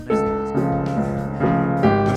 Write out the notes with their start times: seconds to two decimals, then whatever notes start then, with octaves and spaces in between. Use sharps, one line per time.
0.10 C#2 A4
0.54 C#3 F3
0.96 C#2
1.40 C#3 F3
1.83 G#1 G4